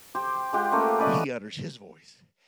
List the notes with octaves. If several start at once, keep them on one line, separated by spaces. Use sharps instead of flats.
G4 C5
G#3 F4 G4 F#5
A3 A#3 C#4 C5
C#4 B4 D5 D#5